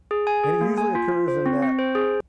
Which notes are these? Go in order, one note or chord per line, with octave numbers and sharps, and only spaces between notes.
G#4
G#5
G#4
A#3
G#5
F4
F4
C5
C4
C4
C5
G#4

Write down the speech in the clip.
And it usually occurs in that